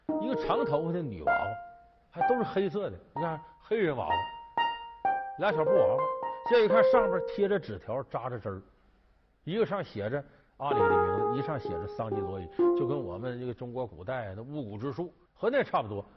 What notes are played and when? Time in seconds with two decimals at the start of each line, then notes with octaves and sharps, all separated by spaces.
0.09 D#4
0.33 A#4
0.44 G#4
0.54 A#4
1.27 F5
2.21 G5
3.16 A#5
4.10 A#5
4.58 A#5
5.05 G5
5.51 A#4
5.67 C5
5.75 D5
5.99 C6
6.23 A#5
6.46 A#5
6.70 C5
6.93 A#4
10.71 G#4
10.80 A#4
10.90 G#4
11.18 G#4
11.65 G#4
12.12 G4
12.59 F4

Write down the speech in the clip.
一个长头发的女娃娃，还都是黑色的。你看黑人娃娃，俩小布娃娃。这一看上边贴着纸条，扎着针儿，一个上写着阿里的名字，一上写着桑吉罗伊，就跟我们这个中国古代的巫蛊之术和那差不多。